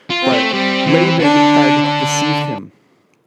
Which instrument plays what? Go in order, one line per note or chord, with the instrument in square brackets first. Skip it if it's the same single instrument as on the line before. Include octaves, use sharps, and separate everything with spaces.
[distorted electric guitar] F4
[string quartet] C4
[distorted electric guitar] A3
[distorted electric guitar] G3 [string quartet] C4
[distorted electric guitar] E3
[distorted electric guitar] D3 [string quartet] D4
[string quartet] D4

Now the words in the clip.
But Laban had deceived him.